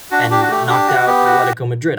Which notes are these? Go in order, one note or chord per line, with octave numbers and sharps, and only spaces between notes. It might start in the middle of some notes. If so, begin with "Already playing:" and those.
D4 F#4
D4 G4
F#4
A3 G4
D4 G4
F#4
B3 G4
F#4